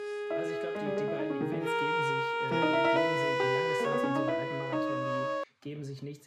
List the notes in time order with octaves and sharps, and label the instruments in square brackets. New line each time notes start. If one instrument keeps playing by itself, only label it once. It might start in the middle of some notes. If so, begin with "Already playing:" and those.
Already playing: [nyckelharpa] G#4
[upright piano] E4
G#3
G3
G#3
E4
D#4
C#4
D#3
E3
[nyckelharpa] A#4
[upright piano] E3 [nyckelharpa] A#4
[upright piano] D#4
E4
E4
[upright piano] E4 [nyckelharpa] B4
[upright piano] G4
[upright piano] A#3 [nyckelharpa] C#5
[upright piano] B3
C#4
D#4
[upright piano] E4 [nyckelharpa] B4
[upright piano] D#4 [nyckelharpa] C#5